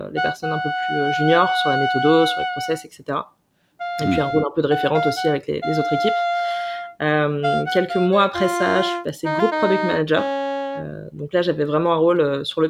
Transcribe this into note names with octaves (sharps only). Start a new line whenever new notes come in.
F#5
F#5
F5
F#5
F5
F#5
F5
F5
F#5
F5
C#5
F4
D#4
F4
D#4
C#4